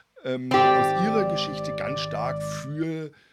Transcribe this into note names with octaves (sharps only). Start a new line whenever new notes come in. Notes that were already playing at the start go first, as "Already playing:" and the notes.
G#1 C4 G4 D5